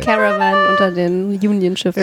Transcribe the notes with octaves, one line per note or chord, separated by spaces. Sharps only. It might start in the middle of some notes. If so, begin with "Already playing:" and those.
D#5
C5
D#5
A5
D5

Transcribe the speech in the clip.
Caravan unter den Union-Schiffen.